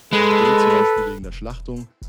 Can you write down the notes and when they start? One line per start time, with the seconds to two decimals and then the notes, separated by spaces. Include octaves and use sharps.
0.13 G#3 A4 B4